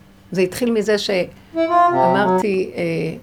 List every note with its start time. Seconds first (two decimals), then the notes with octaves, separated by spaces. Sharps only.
1.55 E4
1.68 F4
1.90 C3
2.21 F#3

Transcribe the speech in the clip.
זה התחיל מזה שאמרתי, אה,